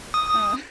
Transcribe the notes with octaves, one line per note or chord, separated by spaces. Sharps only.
D#6